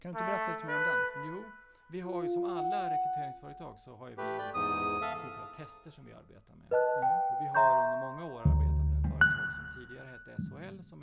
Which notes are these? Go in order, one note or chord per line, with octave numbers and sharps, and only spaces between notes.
A3
B4
F4
F#5
A3 G4 B4
D5 G5
E2 G#2 D#6
A4 E5 F5
B4 D#5 A5 F#6
G5
E5 A#5 C6 C#6 G6
D2
F#6